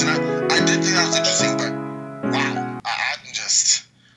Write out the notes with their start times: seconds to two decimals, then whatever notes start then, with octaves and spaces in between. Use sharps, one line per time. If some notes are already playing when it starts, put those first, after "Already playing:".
Already playing: C#3 E3 B3 E4 G#4
0.15 B4
0.29 G#4
0.42 F#4
0.56 E3 G#3 C#4 E4
0.98 G#4
1.13 E5
1.26 C#5
1.39 C#3 G#3 E4 E5
2.23 B2 G#3 C#4
2.56 F#5